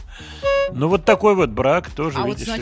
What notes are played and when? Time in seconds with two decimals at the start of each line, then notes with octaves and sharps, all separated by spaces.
0.45 C#5
1.07 C#5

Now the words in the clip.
Ну, вот такой вот брак тоже, А вот видишь ли.